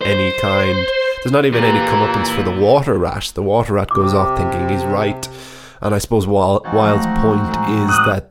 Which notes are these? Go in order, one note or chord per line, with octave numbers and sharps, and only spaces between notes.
C5
A#2 E3 G4 A#5
C3 D6
E3 F3 G#3 C4 D#4 F#4
A3 C#6 A#6
A2 G#3 A#5
D#6 F#6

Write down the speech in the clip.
any kind. There's not even any comeuppance for the water rat. The water rat goes off thinking he's right. And I suppose Wilde's point is that